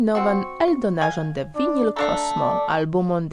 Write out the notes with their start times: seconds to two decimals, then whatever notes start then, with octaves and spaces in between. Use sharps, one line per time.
0.15 C4 F#4
1.01 F5 G#5
1.55 D4
1.96 A3 D4 F5 A#5
2.40 D5